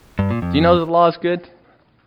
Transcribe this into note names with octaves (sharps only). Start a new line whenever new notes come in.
G2
A#2
F2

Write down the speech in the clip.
do you know that the law is good?